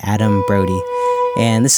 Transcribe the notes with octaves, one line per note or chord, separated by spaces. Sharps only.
B4
B4